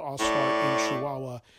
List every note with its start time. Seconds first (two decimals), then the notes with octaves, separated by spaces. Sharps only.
0.20 A2 D5 C#6